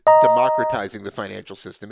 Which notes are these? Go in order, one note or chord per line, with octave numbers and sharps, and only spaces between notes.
D#5 A#5